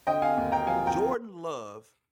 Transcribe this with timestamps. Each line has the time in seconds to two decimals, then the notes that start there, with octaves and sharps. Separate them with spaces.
0.07 D3 D#5 G5
0.22 F5 G#5
0.37 D#2
0.52 G5 A#5
0.66 F3 F5 G#5
0.87 G5 A#5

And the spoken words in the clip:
Jordan Love